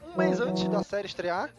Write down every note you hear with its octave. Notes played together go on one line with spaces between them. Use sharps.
E3 F#3
E3 F#3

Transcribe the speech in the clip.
Um mês antes da série estrear.